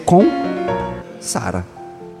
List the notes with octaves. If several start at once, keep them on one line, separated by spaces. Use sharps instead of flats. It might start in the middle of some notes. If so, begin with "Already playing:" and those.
C#4 F4
F4
F#3 D#4
F4
B1 A#4 C#5